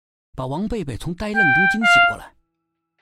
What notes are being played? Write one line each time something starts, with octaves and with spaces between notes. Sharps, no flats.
G5
F5